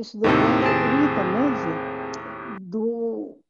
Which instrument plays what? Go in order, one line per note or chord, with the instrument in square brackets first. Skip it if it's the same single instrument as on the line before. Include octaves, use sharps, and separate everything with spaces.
[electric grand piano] D#2 A2 C3 [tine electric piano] D#3 C4 A4
[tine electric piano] C4 G#4 A5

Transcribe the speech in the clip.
isso depende unicamente do